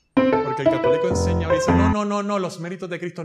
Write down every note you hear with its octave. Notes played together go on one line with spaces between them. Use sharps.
C4
A4
E4
B4
F1
C5
F2